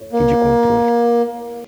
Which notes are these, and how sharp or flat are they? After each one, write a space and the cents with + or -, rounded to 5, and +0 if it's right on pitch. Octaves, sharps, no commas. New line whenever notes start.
A#3 +20